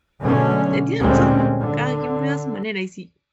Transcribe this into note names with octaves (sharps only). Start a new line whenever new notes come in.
B2 D3 F#3 G#3 A3 C#4
D2 A#2 G3 G#3 C4 C#4
D3